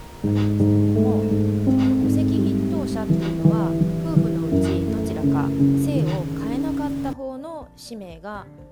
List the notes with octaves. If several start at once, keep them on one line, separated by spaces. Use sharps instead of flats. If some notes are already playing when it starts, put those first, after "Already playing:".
G#2
G#2
A3
G#2
C4
G#2
G3
G3
E3
E3
E3
E3
F#2
A3
C#3
C#3
D#3